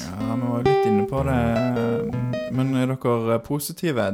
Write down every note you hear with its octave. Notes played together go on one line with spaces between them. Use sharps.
C4
G4
D#2
E5
A#4
B2
D#5
C3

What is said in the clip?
ja, vi var jo litt inne på det. Men er dere positive?